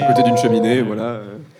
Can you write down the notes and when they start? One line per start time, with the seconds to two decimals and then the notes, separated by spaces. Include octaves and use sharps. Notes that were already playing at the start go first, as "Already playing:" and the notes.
0.02 F5
0.16 B4
0.30 B4
0.45 A#4